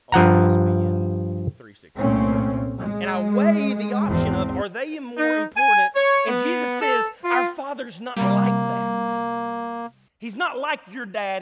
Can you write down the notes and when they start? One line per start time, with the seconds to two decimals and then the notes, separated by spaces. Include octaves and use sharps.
0.12 G2 F3 F#5 A#5
1.99 C2 A#2 A3 C4 C#4
2.80 G#3
4.05 G#1 E2 C4
5.17 D#4
5.56 G#5
5.95 C#5
6.28 B3
6.81 A4
7.24 F4
8.17 C3 G3 A#3